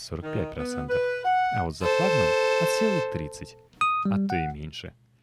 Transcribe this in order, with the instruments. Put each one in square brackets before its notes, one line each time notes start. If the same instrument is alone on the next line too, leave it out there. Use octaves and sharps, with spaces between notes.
[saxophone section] D#3
B3
B4
F#5
[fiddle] A4 C5
[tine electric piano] D#6
G3
F#5